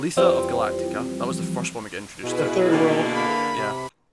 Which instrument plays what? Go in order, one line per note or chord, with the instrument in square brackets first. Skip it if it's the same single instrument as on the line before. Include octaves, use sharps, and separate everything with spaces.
[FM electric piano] F2 E3 F3 G3 C4
[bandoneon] B2 [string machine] E4 G#4 B4
[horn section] D3 A#3
[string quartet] B5
[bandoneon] C3